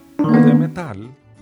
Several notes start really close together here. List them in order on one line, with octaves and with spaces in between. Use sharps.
D4 D#3 A#3 B3